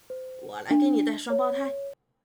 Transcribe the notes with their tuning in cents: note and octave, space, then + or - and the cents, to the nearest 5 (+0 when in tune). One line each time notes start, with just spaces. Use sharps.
C5 -25
D4 +5
C#5 +0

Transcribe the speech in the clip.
：“我来给你带双胞胎。”